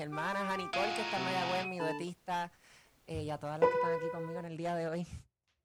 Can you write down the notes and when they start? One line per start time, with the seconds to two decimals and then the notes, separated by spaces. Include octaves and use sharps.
0.12 G4 D6
0.74 A2 G#3 F4 F5 F#5 G#5
0.98 A#5
1.17 C3 F#5
1.80 D3 A5 B5
3.62 B4 B5